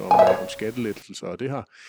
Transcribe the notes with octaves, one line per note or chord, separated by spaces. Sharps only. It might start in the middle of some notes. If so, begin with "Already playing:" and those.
G#5
E5
C#5